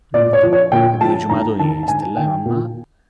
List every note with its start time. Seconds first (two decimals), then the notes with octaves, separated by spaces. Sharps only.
0.14 A#2 D5
0.33 C#5
0.43 F3
0.53 C#5
0.72 A#2 G5
1.01 F3 A5
1.29 G#2 A#5
1.59 D#3 A5
1.83 A5
1.88 G#2 G#5
2.17 D#3 G5
2.45 A#2